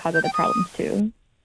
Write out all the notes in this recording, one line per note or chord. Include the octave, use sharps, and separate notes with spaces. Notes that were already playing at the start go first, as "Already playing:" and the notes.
G6
G5
D#6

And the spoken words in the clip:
cause other problems too